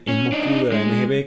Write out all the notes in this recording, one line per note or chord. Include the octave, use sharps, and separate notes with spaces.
C#4
D4 D#4
G#3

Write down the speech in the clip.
en Moscú de la MGB,